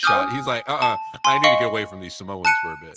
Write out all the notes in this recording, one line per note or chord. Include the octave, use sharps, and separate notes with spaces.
G#5 D6 D#6 F6 G6
A5
G#5 C6
D#5 F5 C#6 C#7 F#7 G7
A5 F#6 C#7 D#7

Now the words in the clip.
shot. He's like, uh, uh I need to get away from these Samoans for a bit.